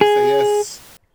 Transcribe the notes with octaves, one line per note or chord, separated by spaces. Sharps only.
G#4